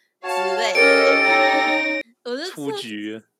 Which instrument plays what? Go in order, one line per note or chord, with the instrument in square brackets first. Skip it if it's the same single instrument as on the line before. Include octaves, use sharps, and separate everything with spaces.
[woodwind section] F#4 C#5 [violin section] F5 A5
[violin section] C#4 C#5 D#5 [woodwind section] G4 A4 [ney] A#4 [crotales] D7
[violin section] C#4 D#4 A#6 [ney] G5